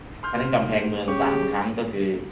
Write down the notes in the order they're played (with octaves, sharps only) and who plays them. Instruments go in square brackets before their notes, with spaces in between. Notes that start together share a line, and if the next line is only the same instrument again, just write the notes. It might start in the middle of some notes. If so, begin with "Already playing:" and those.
[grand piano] C6 F6 G6
[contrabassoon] D#2
[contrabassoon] C#3 [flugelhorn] G4 [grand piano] C#6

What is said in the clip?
เพราะนั้นกำแพงเมืองสามครั้งก็คือ